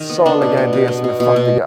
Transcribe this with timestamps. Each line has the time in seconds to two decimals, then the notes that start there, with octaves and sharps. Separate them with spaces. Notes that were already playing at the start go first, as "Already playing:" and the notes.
Already playing: D#3
0.10 B3
0.26 B3 D4
0.42 B2
0.57 B3
0.73 B2
0.88 B3
1.04 B2
1.20 B2
1.36 B2